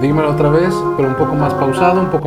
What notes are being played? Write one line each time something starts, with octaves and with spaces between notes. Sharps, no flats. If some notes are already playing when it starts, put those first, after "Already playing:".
Already playing: F4
G#3
F4
F4
G#3
F4
C4
C4
F#3
C4
F#3
C4